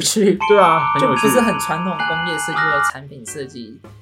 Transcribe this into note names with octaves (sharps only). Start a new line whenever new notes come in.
A5 C6 C#7 D7 G7
A#5 D6 E6 F#6 D7
G#6 D#7 F7
G#5 F#6 C7 F#7
G#5 D6 D#6 F6 F#6 A#6